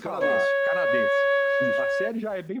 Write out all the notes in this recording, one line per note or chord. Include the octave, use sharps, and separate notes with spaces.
C#5